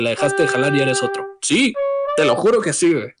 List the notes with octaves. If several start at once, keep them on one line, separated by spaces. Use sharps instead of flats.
G4
C#5
D5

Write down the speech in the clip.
la dejaste de jalar ya eres otro? Sí, te lo juro que sí, güey.